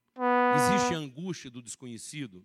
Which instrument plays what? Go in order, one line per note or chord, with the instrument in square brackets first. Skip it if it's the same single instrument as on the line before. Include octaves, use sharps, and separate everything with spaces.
[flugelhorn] B3